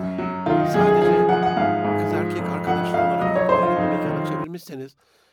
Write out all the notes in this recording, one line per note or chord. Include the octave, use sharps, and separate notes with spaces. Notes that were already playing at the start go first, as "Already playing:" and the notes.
Already playing: F#2
F#3
D#3 F4
D#4
F#2 G#4
G#4
F3 G#4
G#4
F3 F#5
F#5
G#2 F5
G#2
F3
F2
F2 F#5
F2 F5
F#3 D#5
C#5
F2 C5
F4
F2 D#4
D#3